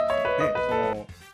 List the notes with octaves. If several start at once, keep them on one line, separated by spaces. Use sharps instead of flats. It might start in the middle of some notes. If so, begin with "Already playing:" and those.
Already playing: D#5 E5
C#5
B4
D#5
B4
A4